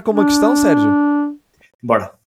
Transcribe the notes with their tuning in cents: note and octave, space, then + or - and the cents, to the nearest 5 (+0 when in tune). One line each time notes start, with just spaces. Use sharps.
D4 -15